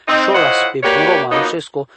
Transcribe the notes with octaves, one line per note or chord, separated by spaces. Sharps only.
C4 D#4
A2 F4 C5 C#5 D#5 F#5
A#3 F#4 G4 B4 C#5 D5
F3 F#3 A#3 B3 D#4